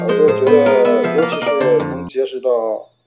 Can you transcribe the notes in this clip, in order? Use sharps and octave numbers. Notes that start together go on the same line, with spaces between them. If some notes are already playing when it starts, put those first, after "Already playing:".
Already playing: F3
G#3 C5
A2 C5
B3 C5
G#3 A#4
B3 E5
F3 E5
A#3 F5
D#5
A#3 D5
D3 C5
F2